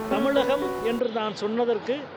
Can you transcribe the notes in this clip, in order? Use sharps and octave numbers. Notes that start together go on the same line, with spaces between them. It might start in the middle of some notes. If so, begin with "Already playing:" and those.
Already playing: A3
C#4
B4
F#4